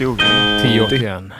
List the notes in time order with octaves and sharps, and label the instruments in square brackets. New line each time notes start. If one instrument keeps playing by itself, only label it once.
[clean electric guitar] G#2 D#5 [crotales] G6 G7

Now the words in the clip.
OG ändå. 1081.